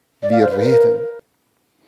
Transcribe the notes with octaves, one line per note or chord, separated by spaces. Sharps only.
D5
F5
C5
B4
A#4